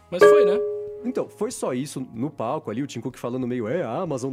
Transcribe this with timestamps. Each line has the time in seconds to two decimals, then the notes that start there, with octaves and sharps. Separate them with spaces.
0.21 G#4 D5